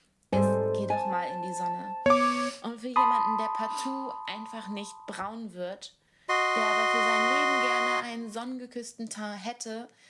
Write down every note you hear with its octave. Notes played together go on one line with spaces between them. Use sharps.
G#2 G3 A4 C5 G#5
G#5 A5
B3 C#5 D6
A5 B5 C6 D#6
F#4 D#5 C6